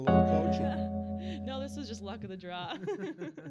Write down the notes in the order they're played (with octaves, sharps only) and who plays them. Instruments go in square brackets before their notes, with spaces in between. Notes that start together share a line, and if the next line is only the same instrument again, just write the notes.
[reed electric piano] F2 G#3 C#5 D#5 F#5